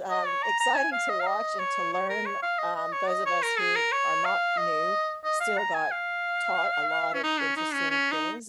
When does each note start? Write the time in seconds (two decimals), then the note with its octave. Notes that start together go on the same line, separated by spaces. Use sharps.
0.10 D#5
0.27 C#5
0.43 A#5
0.60 A#5
0.77 G#5
0.93 F5
1.10 D#5
1.20 F5
1.27 D#5
1.59 C#5
1.93 C#5
2.10 A#4
2.26 C#5
2.43 F5
2.59 D#5
2.76 D#5
2.92 C#5
3.08 D#5
3.26 C#5
3.42 A#4
3.58 G#4
3.76 A#4
3.92 C#5
4.25 F5
4.58 D#5
5.25 D#5
5.41 F5
5.58 A#5
5.74 G#5
5.91 F5
7.13 C#4
7.23 D#4
7.40 C#4
7.56 D#4
7.73 C#4
7.90 C#4
8.12 D#4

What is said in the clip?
um, exciting to watch and to learn. Um, those of us who are not new still got taught a lot of interesting things,